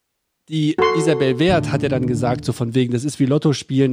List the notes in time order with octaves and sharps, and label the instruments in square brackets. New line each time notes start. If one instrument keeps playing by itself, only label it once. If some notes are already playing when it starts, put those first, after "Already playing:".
[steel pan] F#4 C6 [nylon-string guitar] A4
[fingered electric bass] D#2 A2 D3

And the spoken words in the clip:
die Isabel Wert hat ja dann gesagt, so von wegen, das ist wie Lotto spielen,